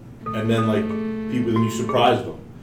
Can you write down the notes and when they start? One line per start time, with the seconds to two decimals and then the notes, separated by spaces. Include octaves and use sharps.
0.25 A3 A4
0.58 A4
0.90 G#4
1.56 A3 F#4
1.89 G#4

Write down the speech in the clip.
And then like people, then you surprise them.